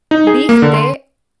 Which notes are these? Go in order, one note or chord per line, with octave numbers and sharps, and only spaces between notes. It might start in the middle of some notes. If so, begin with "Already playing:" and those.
D#4
G#4
A#3
D3
C6